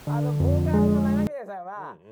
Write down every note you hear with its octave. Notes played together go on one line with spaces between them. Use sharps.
D3
F2
G#3